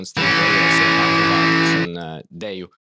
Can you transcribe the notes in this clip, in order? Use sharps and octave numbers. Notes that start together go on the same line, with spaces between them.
E3 C#4